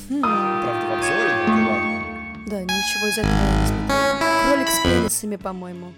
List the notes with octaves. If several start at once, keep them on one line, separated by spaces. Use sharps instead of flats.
D#3 F4 G4 D#6
C#5 D#7 E7
A3 C#6
G#5
G#1
C#4
E4
B5
F2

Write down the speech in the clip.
Хм, Правда, в обзоре, но это ладно. Да, ничего из этого я не смотрела. Кролик с пенисами, по-моему.